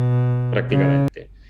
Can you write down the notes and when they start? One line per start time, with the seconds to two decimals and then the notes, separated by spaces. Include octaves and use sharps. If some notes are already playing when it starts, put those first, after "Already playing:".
Already playing: B2
0.69 C#3